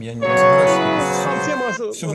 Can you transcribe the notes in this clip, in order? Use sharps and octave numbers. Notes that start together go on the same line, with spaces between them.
C#3 F#3 B3 C#5
B4
C5